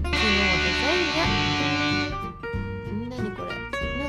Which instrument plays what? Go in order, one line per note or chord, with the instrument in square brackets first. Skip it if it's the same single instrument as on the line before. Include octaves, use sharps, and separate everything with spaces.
[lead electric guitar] D4 F#4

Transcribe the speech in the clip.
旗のデザインや。何これ。